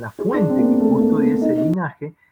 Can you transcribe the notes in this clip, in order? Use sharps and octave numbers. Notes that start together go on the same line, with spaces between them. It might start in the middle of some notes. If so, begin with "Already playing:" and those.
G#4
D4
C4
A#3
B3
A3
A#3
B3
D#4
D#4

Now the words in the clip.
la fuente que custodia ese linaje,